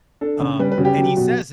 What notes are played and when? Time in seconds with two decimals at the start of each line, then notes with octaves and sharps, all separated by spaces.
0.21 D4 A4
0.40 C#3
0.59 G3 B4
0.72 B4
0.78 C#3 F#4
0.85 G4
0.98 F#3
1.17 B2